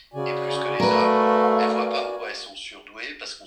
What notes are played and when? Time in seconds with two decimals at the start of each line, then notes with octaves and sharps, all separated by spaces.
0.14 C#3 F#4 D5 G#5
0.80 A3 A#4 B4 F5